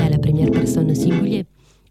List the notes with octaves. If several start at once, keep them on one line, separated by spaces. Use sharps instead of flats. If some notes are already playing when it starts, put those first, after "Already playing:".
Already playing: E1 D2 D3
B2 G#3 C4 E4 A4
C#3 E3 G3 B3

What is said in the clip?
à la première personne singulière